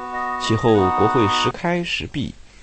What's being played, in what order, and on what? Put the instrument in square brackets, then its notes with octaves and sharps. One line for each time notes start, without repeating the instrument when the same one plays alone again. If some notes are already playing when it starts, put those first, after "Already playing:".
Already playing: [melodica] B3 F#4
D#5
D#5
G#5
B3 D#4 F#4 F#5